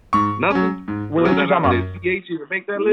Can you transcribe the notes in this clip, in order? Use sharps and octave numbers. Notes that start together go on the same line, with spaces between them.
G#2 C#6
F#3 C#4
G#2
F#3 C#4
F#2